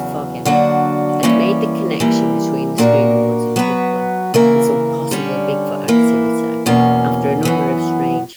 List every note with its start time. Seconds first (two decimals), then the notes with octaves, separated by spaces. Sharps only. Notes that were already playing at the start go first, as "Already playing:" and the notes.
Already playing: E2 C#3 F#3
0.45 D3 F#3 A#3 D4 F#4
1.23 E3 G3 A#3 C#4
2.00 E3 G3 A#3
2.78 A#2 A#3 D4 F#4 A#4
3.56 F#3 B3 F#4 B4
4.34 C#3 E3 A#3 E4 A#4
5.11 D3 G3 C#4
5.88 E3 A#3 E4
6.66 E2 B2 A#3 C#4
7.43 F#2 E3 B3